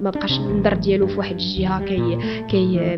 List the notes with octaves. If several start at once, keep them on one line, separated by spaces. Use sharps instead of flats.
D4
C3
A1
G2
D#2
G3
A#2
A3
A2
E3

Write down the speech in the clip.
ما بقاش النظر ديالو في واحد الجهة كي كي